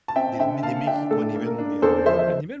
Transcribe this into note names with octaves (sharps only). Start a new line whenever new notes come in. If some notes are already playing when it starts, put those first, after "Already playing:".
A5
C4 E5 G5
D3 E5 G5
A#3 F5 A5
D4 E5 G5
A2 A4
A#3
A#4
D4
E2 A4 C5
F3 C5 E5
E5